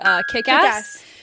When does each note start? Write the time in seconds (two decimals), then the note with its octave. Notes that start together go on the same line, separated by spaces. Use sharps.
0.05 F6 G6 G#6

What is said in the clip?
uh, Kick Ass. Kick-Ass.